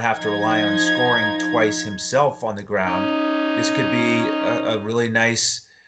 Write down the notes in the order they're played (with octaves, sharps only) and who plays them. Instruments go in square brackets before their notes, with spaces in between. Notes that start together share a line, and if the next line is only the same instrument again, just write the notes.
[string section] F3 D#4 G#6
[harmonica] C#4 D#4